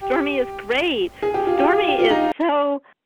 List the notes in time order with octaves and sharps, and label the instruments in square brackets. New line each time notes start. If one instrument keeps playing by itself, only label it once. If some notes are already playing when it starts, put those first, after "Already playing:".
Already playing: [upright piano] G4
G#4
G4
F4
G4
G4
F4
D#4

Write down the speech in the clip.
Stormy is great. Stormy is so